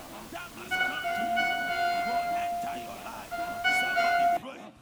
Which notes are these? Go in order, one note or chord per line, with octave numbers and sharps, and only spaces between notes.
F#5
F5
F#5
F5
F5
F#5
F5